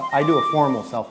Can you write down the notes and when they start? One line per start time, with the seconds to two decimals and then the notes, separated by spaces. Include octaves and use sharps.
0.01 C6
0.11 A#6
0.21 D6